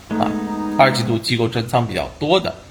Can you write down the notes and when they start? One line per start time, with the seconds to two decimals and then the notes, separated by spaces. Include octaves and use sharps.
0.11 G#3 A3 B3 D#4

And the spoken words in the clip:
啊，二季度机构增仓比较多的